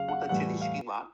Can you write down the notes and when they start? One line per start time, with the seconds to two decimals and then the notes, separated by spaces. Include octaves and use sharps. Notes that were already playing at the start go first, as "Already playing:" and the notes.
Already playing: C#3 F#3 F5
0.08 F#5
0.29 A2 E3 G3 F#5
0.61 F5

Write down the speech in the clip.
Burada çelişki var.